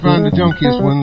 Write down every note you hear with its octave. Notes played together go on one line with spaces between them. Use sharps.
D3
G#3
F#2
F#6
B3
G3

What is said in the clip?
find the junkiest one.